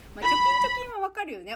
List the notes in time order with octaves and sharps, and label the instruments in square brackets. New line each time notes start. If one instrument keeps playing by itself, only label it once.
[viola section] B5